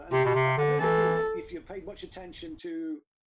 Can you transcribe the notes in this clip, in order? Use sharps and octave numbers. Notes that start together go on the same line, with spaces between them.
C3 G4
B2
C3
D3
E3 A4